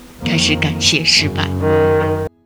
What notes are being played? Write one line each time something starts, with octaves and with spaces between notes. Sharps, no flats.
F2 D#3 A#3
F#2 C#3
D#3